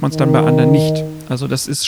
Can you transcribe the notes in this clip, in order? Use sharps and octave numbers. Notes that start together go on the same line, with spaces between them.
D#3